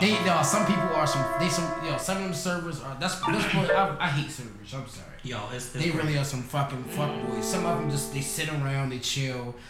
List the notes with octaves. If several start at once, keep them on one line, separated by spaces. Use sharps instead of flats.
E4 F4 C#5 E5
E4 A5 A#5 D6
A#4 C5 D5
A3 G4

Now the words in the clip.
They, no, some people are some. They some. Yo, some of them servers are. That's that's what I, I hate servers. I'm sorry. Yo, it's, it's They great. really are some fucking fuck boys. Some of them just they sit around, they chill.